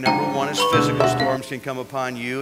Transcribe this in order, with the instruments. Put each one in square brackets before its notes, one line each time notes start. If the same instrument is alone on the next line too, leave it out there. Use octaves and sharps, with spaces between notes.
[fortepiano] G#2 D3 F3 [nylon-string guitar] G3 D4 [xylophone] G5 A#5
[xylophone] B4 B5 C#6
[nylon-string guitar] D2 B2 [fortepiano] D3 G#3 [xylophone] E6
[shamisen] F#4 E5
[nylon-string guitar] C#4 D4 [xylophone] F5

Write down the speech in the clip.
Number one is physical storms can come upon you.